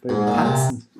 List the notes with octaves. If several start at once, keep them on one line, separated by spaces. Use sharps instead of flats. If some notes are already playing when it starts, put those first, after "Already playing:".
G#2
A#2
C3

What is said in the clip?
Beim Tanzen.